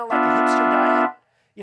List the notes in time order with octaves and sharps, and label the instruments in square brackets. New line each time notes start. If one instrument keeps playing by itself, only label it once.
[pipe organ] B3 D4 F4 E5